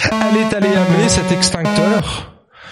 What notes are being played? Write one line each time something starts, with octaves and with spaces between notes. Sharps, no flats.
A3
G#3
F#3
E3
F#3
G#3